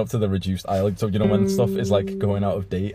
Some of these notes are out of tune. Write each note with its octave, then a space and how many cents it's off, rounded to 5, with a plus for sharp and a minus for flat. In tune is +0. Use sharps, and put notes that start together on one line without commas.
G3 -15